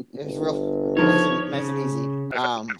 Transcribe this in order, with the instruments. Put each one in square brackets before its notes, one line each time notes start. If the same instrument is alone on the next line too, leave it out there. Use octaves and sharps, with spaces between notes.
[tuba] G1
[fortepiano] D#3 F3 [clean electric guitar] C#5
[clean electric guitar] C#3